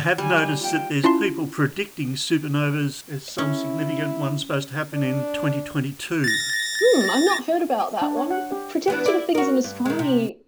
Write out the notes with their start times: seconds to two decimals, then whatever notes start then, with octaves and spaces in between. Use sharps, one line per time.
0.18 F#3 G3 G#5
0.60 F4 G5
1.04 C#4 E4 F4 A5 C6 C7
3.38 C#4 E4
4.94 D4
6.24 A6 A#6
8.02 D4
8.16 C#5
8.30 F#5
8.52 G4
8.88 E3 B3 D4
9.06 E4 D5
9.35 F#4 A#4
9.64 G2
9.85 D#3 G#3
9.99 C3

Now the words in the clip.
have noticed that there's people predicting supernovas as some significant one supposed to happen in 2022. Hmm, I've not heard about that one. predicting things in astronomy,